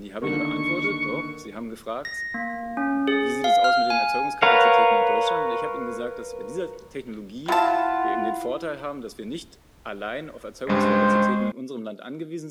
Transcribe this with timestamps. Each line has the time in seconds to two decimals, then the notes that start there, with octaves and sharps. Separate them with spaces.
0.22 D3 D#3 A#3 C#6
2.05 A#6
2.34 A#3
2.77 C#4
3.08 G#4
3.44 F5
3.64 F6
3.90 G#5
4.42 A#4 B4 C#5 F5 F#5
7.48 F#3 E4 F4 F#5 A5 B5
10.69 C#2 G2 G#3 C5